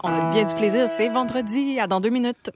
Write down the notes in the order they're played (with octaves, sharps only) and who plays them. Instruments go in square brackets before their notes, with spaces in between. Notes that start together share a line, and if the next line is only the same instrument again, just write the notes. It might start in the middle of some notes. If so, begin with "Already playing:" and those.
[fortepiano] E3 [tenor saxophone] E4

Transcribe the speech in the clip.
On a bien du plaisir. C'est vendredi, à dans deux minutes.